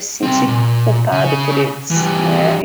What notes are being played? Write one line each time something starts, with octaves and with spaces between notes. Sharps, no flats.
C2 C4
A#2
C#3
E3 G3